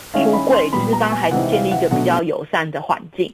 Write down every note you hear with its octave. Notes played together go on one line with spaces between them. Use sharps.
D#3 G#3 C#4 E4 F5
B5
C6
A#2 G3 B3 B5
A#5
G#5
C3 E3 G#3 C4 D#4 F#5
F5
F#5
B2 F#3 A3 D4 F#5